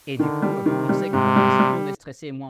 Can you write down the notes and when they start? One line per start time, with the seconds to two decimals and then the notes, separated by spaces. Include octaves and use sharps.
0.19 D3 D#3
0.42 G3
0.65 C3 D#3
0.89 G3
1.13 G#2 C3
1.36 G3
1.59 G3